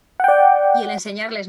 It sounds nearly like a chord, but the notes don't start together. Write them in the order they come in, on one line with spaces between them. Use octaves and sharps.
F#5 G5 D5